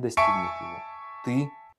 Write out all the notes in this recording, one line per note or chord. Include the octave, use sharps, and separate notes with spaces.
E5 G#5 A5 C#6 C#7 D7